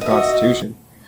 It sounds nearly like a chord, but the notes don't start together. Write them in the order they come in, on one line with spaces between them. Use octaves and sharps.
D#5 E5 F#4